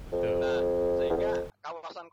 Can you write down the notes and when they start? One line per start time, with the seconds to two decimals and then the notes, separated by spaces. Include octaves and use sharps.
0.12 F2
1.10 E2
1.17 F2